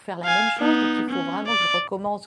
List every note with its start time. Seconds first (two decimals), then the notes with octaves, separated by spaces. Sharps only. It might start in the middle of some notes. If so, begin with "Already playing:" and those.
0.24 F5 G#5
0.59 B3 D#4
1.10 C#4
1.47 D5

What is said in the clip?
faire la même chose, donc il faut vraiment que je recommence,